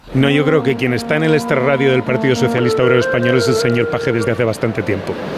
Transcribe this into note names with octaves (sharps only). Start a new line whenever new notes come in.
A#3
C4
A#3
C4
A#3
A3
A#3
A#4
A4
A#4
C5
C5
A#4
A4
A#4